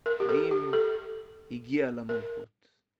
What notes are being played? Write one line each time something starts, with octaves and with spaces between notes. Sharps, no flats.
A#4
G4
A4
G4
A4
A#4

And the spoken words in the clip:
האם הגיע למלכות?